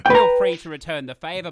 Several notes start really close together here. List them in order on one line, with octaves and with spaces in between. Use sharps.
G5 B4 A#5